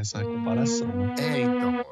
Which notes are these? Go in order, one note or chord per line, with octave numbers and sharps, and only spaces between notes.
A#3
B3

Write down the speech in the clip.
Essa comparação, né? É, então,